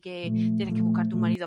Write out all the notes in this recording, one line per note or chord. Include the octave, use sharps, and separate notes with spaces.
A#2 F3 A3
A#2 F3 A3
A#2 F3 A3